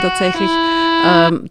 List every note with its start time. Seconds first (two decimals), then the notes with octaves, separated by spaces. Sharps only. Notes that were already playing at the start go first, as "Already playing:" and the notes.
Already playing: F#4
0.38 E4